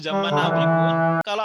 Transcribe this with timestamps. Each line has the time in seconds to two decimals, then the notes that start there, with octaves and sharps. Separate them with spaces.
0.12 G3
0.31 D3
0.41 E3
0.51 E3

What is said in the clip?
zaman Nabi pun, kalau